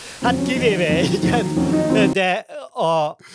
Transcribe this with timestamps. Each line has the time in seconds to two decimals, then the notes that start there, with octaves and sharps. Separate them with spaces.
0.22 F2 C#3 F#3 C4
0.38 C#4
0.55 F2 D#3 F#3 D#4
0.89 F2 D#3 F#3
1.23 F2 D#3 F#3
1.56 F2 D#3 F#3 C#4
1.73 D#4
1.90 D#3 F#3 C4